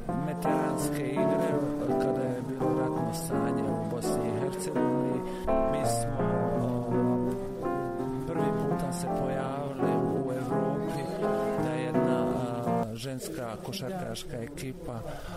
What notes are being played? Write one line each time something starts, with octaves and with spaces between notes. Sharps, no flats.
F3
A3 C4 D#4 G4
D3
F#3 A3 C#4 E4
D3
G3 B3 E4 G4
C3
D#3 G3 C4 D#4
E3
G#3 C#4 F4
E3
A3 D4 F#4
F#3
B3 D#4 F#4
F#3
A3 C4 E4
A#2
F3 G#3
B2
F#3 B3
G3
C4 F4
C3
E3 G#3
F3
A3 D4 G4
C3
E3 G#3 C#4 F#4
C#3
E3 G#3
E3
G#3 C4 E4
D#3
F#3 B3 E4
C3
F3 A#3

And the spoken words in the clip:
meteranske igre kada je bilo ratno stanje u Bosni i Hercegovini. Mi smo prvi puta se pojavili u, Europi da je jedna ženska košarkaška ekipa